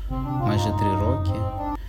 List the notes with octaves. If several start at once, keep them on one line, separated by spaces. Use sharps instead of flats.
C3 C4
C3 D4
A#2 F4
G2 D#4
G2 D#4
G2
F2
G2
F2
G2 C4
D4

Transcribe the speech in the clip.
майже три роки,